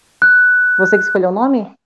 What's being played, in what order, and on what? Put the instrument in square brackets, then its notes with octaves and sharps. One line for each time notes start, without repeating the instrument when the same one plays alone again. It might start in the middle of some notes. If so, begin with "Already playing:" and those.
[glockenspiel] F#6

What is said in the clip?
Você que escolheu o nome?